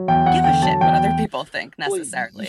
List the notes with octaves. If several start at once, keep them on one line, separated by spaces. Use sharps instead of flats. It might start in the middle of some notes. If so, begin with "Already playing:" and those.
Already playing: F#3
E2 G5
E2 F#5
D3 G5
F#3 A5
E2 G5
E2